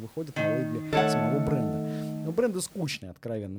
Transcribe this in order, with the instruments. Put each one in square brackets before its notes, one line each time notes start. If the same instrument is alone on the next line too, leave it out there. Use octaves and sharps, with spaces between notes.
[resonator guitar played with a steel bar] D#3
[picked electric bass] D#3 A3 [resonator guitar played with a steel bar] A4 C#5 F#5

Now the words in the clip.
выходит на лейбле самого бренда. Но бренды скучные, откровенно.